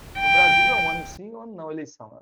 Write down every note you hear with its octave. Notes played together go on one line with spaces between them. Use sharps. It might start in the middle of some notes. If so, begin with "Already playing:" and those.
G5